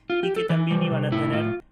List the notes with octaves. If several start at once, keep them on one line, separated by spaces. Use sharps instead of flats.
F4
G4
A4
E3 B4
G3
C3
A2 E4
A2 F4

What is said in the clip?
y que también iban a tener